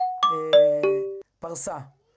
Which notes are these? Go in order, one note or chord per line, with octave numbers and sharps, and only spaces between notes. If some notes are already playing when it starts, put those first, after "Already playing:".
Already playing: F#5
D6
D5
G4